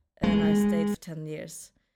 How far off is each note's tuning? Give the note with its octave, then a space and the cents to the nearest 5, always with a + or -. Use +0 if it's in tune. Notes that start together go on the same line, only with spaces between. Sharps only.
G#3 -15